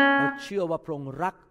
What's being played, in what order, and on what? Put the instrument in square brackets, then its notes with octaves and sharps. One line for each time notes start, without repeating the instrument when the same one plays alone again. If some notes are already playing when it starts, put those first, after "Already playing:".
Already playing: [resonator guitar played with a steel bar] C#4